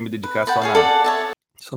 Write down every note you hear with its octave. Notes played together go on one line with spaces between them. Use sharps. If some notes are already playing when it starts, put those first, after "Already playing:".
B4
F#5 G5 A5 B5
G#4 C#5 F5
A4 D5 F#5
C#5 E5 A5